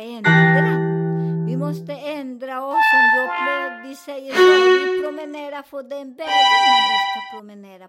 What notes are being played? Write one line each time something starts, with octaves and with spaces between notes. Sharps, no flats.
E3 G4 A5 F#6 A#6 C7
A5
F4
F#4
G5 B5